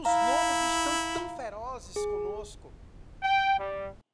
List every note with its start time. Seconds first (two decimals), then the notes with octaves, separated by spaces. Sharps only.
0.05 E4 F5 A#5
1.96 G#4
3.23 G5
3.59 G3